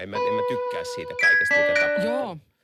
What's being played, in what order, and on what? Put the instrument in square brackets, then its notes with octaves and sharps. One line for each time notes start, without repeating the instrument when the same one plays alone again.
[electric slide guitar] B4
[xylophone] G#6 B6 D7
[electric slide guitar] D4 [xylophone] B6
[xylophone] F#6 A#6 D7